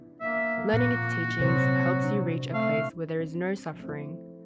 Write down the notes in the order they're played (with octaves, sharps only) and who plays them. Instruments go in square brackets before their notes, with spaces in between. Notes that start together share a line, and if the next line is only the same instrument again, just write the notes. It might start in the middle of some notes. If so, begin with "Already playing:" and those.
[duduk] A#3 [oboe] E5
[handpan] A#2 [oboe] F#4
[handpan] C3 C5 [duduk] F#3
[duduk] A3 [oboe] F5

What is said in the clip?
Learning its teachings helps you reach a place where there is no suffering,